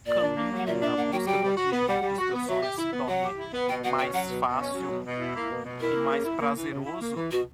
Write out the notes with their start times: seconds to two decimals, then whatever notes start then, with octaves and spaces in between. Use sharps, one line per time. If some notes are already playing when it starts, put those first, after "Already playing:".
0.06 A#2 D5
0.21 D4
0.36 A#3
0.52 F#3 F#5
0.66 A#2 E5
0.81 D4 E5
0.97 A#3 F#5
1.12 F#3 G5
1.26 G3 G5
1.43 G3
1.57 F#4
1.72 B3
1.88 G3 F#5
2.02 G3
2.18 F#4
2.33 B3
2.48 F#3 E5
2.62 G4
2.77 E4
2.92 B3
3.08 F#3 F#5
3.24 G4
3.38 E4
3.53 B3
3.68 B2 G5
3.84 B2 F#5
3.98 C#4 G5
4.14 F#3 F#5
4.29 B2
4.43 B2
4.59 C#4
4.74 F#3
4.90 B2
5.04 B2
5.19 E4
5.35 A#3
5.50 B2
5.65 B2
5.80 E4 A#4
5.94 A#3
6.10 C#3
6.25 E4
6.40 A#3
6.56 E3
6.71 C#3
6.85 E4
7.00 A#3
7.16 E3
7.31 B2 F#4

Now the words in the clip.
caminho na busca do atingimento dos teus sonhos se torne mais fácil e mais prazeroso,